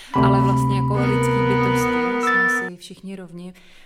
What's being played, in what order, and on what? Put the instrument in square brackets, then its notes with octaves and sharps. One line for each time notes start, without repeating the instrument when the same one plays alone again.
[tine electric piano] D2 C3 B5
[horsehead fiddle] B3 A#4
[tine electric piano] E6 A6